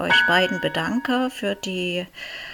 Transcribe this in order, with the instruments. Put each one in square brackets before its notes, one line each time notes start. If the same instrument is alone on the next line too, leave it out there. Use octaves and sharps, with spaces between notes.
[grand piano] A#5 F#6 G#6 C#7